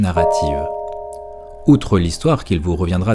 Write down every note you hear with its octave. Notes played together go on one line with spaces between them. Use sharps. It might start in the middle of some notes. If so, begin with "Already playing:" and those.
G#4 D5 D#5 F5 A#5